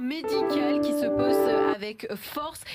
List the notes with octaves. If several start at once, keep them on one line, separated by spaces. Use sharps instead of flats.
A4
G4
E4
D4
D4 G4
G4
E4 A4
A4
D4 G4